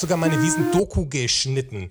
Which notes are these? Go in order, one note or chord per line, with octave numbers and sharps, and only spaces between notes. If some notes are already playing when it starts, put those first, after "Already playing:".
D#4
F4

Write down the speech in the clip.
sogar meine Wiesen-Doku geschnitten.